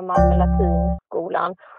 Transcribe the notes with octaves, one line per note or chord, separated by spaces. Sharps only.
C#2 F3 D5 G5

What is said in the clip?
Malmö Latinskolan